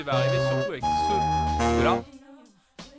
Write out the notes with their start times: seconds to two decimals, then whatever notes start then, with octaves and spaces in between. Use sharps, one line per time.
0.12 C3 C#5
0.83 D#2 G#5
1.59 A#2